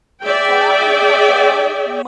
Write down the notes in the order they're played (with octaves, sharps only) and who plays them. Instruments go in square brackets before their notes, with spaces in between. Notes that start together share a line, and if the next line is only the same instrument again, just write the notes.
[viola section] G#4 D5 E5 G5